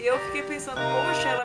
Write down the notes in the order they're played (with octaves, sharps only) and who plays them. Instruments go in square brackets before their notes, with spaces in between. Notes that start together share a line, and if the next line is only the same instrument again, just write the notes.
[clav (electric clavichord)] G4 D5 A#5
[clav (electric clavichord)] C3 [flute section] D#4 D#5 F5 [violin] A#4 A#5 [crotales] F#6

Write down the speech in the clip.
eu fiquei pensando, poxa, ela